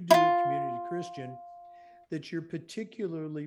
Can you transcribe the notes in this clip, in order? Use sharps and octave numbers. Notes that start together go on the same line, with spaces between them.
E4 F4